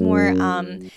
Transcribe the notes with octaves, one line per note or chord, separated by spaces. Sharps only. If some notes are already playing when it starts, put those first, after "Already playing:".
Already playing: F#2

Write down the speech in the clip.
more um,